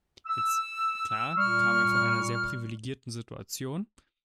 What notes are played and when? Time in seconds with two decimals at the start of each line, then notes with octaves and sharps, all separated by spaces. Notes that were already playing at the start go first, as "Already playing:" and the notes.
0.27 E6
1.37 A#2 G3 C#6 F6